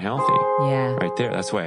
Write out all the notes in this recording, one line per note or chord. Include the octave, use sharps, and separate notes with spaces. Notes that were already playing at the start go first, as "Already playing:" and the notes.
G#4 C5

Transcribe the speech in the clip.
healthy yeah right there. That's why